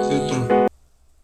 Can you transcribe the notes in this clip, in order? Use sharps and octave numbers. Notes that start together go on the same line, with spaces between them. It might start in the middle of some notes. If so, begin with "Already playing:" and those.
Already playing: G#3 B3 F#4
G#3 B3 F#4